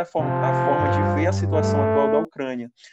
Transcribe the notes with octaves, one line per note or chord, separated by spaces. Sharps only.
C3 F3
G2
A3